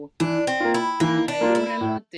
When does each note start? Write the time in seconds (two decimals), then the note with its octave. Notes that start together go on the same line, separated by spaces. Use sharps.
0.20 E3 D4
0.47 C4
0.60 A#3 F4
0.74 E4
1.00 E3 A#3
1.28 D4
1.41 A#3 F4
1.55 E4
1.81 A2